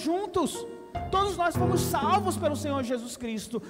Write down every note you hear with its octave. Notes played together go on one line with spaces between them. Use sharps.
A#4
E1 C2 F2 F5
F2 B2 E3 F3 G3
G2 G#3 A#3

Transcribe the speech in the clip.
juntos. Todos nós fomos salvos pelo Senhor Jesus Cristo.